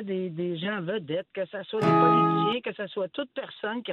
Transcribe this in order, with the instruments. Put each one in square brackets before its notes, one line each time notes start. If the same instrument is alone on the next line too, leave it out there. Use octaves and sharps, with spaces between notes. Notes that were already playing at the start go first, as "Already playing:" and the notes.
[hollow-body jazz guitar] C#2 E3 [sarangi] G#4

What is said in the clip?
des, des gens vedettes, que ce soit des politiciens, que ce soit toute personne qui